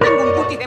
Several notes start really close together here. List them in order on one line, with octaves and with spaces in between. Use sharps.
A#4 D5 C#5